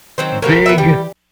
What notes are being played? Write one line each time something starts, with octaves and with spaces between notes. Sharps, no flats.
D#3 F#3 C4 C5
A2 F3 F#4 G4 A#4
B3 B4 E5
E3 G3 G4 G5